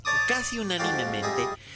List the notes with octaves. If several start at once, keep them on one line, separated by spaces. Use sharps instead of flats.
C#5 D5 A5 D6 D#6
F2 G#2 F#4 D5 F5 G5
G3 D#4 G#4 E5